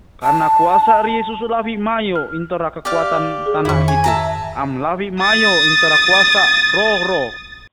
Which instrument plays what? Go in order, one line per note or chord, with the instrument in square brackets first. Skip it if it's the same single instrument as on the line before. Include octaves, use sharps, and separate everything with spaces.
[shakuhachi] A5
[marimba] F6
[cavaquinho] G4 D5 F5
[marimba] G#4
[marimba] F2 G#2 D#3 [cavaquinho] E4 C#6
[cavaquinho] G#5
E5 A5 A#5
[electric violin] D#6 A6